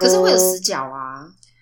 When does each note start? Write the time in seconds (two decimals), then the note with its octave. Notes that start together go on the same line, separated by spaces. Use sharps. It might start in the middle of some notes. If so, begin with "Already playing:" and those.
Already playing: F#3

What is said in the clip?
可是会有死角啊。